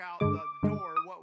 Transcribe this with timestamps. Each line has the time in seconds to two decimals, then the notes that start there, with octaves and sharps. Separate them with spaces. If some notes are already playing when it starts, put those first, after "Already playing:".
0.20 G2 D3 G#3 D6
0.63 G2 D3 G#3
0.96 D#6